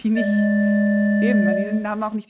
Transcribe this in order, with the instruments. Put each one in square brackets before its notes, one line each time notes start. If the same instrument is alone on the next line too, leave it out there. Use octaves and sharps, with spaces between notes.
[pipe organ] G#3 D5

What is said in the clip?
die nicht, eben, weil die sind, haben auch nicht